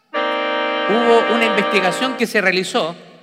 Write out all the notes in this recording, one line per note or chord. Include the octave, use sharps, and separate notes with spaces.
A#3 C4 D#4 D5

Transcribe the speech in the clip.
Hubo una investigación que se realizó